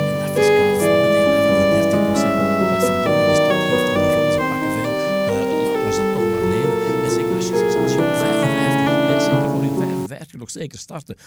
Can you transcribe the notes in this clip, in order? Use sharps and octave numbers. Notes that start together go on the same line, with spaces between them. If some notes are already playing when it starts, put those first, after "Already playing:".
Already playing: G2 D3 B3 D5
G3
B3 G#4
G2
E3 D5
G#3
C#4
G2
E3
G#3
C#4 E5
G2
F#3
B3
D#3 D5
D#3
F#3 C#5
B3
D#3 D5
D#3
C4 C5
D#4
G4 D5
G3
C4 A#4
D#4
G4 A4
G3
A#2 A4
F#3
A#3
C2
A#2
F#3
A#3 G#4
C2
E3 D4
A3
C#3 C#4
C#3
E3 D4
A3
C#3
C#3
F#3